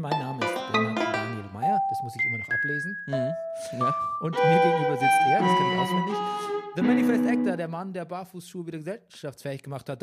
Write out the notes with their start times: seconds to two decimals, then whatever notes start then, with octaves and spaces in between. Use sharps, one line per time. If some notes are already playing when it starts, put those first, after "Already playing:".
0.12 A5
0.41 F3 B4 D5
0.56 C4
0.74 A3 D#6 B6
0.97 E4 F4
1.14 G4
1.62 G5
2.19 C7
2.51 G#6
3.13 E5
3.81 D6
4.34 B4 G5
5.01 G5
5.39 F#3 B5
6.10 G#4
6.81 B3 D#4 G#4 B4